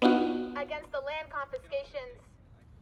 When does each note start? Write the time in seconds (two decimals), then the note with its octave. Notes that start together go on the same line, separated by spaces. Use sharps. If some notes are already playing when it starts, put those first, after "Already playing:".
0.02 B3 D4 D#4 F4 F#4